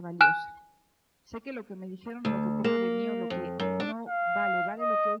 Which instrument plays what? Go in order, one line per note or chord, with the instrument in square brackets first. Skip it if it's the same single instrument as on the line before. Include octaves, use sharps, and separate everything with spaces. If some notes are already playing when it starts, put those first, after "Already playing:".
[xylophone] G#5 F6 F#6 E7
[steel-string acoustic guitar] D2
A#3
F2
F#2
D4
[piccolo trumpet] F5
D#5